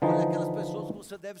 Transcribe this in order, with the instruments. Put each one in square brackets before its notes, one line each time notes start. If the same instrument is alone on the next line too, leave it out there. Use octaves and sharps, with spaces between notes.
[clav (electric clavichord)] D3 E3 F3 D#4